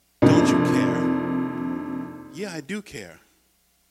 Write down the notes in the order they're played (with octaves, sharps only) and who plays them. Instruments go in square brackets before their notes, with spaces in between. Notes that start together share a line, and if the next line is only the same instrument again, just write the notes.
[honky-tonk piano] F2 C3 D#3 A#3 D4